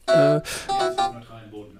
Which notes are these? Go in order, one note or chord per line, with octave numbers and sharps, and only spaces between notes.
E4 F#4
G4
E4 F#4
F4 G4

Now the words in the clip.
Äh, ja, ist auf neutralen Boden.